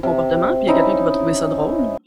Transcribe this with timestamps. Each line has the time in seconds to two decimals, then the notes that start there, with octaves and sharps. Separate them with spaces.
0.03 C3
0.67 C#4 D#4 E4